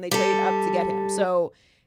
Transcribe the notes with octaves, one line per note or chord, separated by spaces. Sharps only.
G3 A4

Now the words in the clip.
They traded up to get him. So